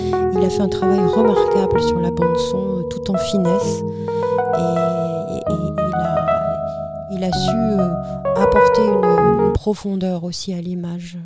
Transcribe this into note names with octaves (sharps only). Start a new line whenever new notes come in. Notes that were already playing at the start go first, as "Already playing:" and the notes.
Already playing: E2 B2 G#3 F#4
F#4
G#4
F#4
G#4
B4
A#4
G#4
A#4
D#2 D#3 A#3 A#4
B4
E5
B4
G#2 E3 G#3 A#4
A#4
B4
F#5
E5
E5
E2 D#3 G#3 D#5
D#5
F#5
E5
D#5
E5
C#2 C#3 F#3 F#5
E5
D#5
C#5
A#4
B4
B4
A#4
G#4
G#4
D#2 C#3 F#3 A#3 G#4
A#4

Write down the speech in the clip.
Il a fait un travail remarquable sur la bande son, euh, tout en finesse, et, il a il a su apporter une, une profondeur aussi à l'image.